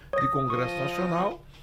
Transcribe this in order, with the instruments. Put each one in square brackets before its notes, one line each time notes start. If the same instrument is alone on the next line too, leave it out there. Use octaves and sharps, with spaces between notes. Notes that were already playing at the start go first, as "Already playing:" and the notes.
[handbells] C#5 A#6 [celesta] D#6
[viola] F3 D#5 [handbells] C#6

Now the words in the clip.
de Congresso Nacional